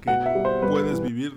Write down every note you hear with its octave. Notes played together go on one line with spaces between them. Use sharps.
B2 F#5
E5
G3
C5
G2 B4
E3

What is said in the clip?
que puedes vivir